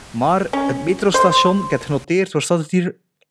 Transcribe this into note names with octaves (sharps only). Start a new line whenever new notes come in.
C#4
C5 C6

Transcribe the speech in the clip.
Maar het metrostation, ik heb het genoteerd, waar staat het hier?